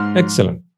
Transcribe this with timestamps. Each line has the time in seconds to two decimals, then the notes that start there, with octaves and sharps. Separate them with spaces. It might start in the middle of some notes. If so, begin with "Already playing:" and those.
Already playing: G#2 C6 F6